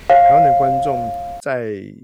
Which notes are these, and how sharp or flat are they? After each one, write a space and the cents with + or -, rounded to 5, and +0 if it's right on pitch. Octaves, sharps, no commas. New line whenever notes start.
C#5 -25 F5 +0